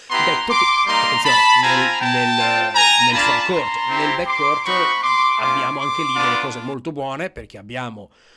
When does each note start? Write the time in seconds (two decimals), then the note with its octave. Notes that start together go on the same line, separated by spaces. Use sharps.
0.10 B3 E4 G4 A#5 C6
0.48 C6 D6
0.86 G3 A#3 D#4 A#5 C6
1.23 A5 B5
1.61 C4 F4 G#5 A#5
1.99 G5 A5
2.37 C4 F4
2.75 G#5 A#5
3.12 A#3 D4 F4 A5 B5
3.50 A#5 C6
3.88 C4 E4 G4
4.26 C6 D6
4.64 C4 D#4 F#4 B5 C#6
5.01 C6 D6
5.39 A3 C#4 F4 C6 D6
5.77 C6 D6
6.15 B3 D4 F4